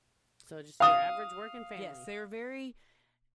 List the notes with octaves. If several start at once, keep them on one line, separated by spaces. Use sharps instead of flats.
F5 D#6